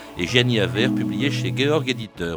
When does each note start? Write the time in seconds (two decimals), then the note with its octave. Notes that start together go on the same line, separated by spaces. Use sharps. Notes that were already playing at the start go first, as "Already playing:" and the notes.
0.29 B2
0.75 G#3 B3 D#4
1.20 B2